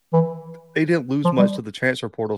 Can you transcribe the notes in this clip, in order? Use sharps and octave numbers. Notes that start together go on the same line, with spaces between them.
E3
F3
G3